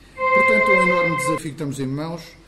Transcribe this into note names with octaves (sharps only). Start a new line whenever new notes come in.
C5